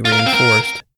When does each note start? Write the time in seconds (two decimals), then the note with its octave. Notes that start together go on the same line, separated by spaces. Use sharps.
0.05 F4
0.12 A#4
0.19 F5
0.26 C4
0.33 A#4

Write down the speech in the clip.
reinforced,